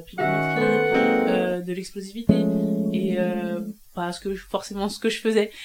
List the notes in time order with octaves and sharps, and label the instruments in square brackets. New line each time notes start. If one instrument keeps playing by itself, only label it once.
[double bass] D#3 C#4 [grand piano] F#4 E5 [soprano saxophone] F#5
[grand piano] B3 C5 [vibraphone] A4 B4
[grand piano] F#3 G#3 C4 [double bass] A#3 D#4
[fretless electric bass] F3 G#3 A3 C#4